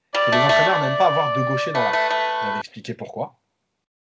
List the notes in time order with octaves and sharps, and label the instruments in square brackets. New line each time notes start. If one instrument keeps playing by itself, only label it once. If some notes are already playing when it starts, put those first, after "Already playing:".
[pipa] G3 [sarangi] D5
[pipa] A3
A3
[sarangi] D5
[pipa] A3 [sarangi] B4
[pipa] A3
A3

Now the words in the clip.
que les entraîneurs n'aiment pas avoir deux gauchers dans l'axe. J'avais expliqué pourquoi.